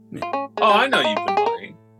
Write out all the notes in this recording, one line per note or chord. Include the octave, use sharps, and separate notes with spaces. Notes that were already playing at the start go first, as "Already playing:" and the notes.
F4
C#4
G#3
G3
F4
D#4
F4
G4
G#4
A#4